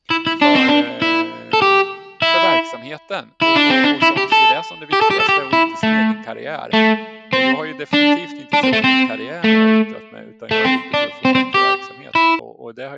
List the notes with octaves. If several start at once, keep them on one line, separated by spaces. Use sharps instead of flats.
E4
E4
D4
C4
D4
E4
A4
G4
E4
E4
D4
C4
D4
E4
G4
A4
G4
A4
G4
A4
G4
E4
A3
A3
C4
D4
D4
C4
A3
C4
A3
A3
C4
D4
C4
C4
G4
E4